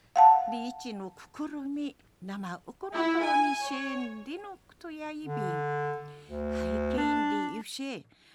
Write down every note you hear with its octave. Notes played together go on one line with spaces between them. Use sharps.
F5 F#5 A5
E4
G#5
C#5
D3
D2
D4